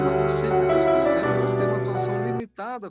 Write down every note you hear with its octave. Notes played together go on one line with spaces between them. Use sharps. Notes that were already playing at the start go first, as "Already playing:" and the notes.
Already playing: D2 D3 G3 C#4 F#4 F#5
F#4 F#5
E4 E5
E4 E5
D4 D5
B2 G3 B3 D4 D5
D4 D5
F#4 F#5